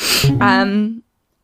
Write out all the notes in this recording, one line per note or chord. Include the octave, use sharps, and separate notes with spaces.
C#3
C#4
A#2
B3